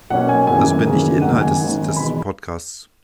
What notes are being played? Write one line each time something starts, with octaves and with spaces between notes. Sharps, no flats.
B1 B2 A#3 C#4 F#5
G#5
G#1 F#2 C#3 E3 A#3 G#5
G#1 F#2 C#3 E3 A#3
G#1 F#2 D#3 A#3 F#5
G#5
G#1 F#2 D#3 A#3
E1 E2 B2 B5